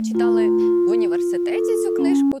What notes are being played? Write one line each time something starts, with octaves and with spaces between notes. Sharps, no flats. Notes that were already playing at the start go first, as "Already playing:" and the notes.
Already playing: A3
F4
F4
F4
A4
C#4